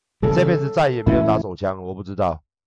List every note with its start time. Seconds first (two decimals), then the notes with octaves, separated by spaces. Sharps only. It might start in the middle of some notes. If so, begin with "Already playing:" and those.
0.22 C#3 E3 G3 A4
1.06 A2 E3 A3 C#4 E4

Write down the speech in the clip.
你这辈子再也没有打手枪，我不知道，